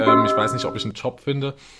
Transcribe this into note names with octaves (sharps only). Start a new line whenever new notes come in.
C#4 F#4 G4 D#5 E6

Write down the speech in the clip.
Ähm, ich weiß nicht, ob ich einen Job finde.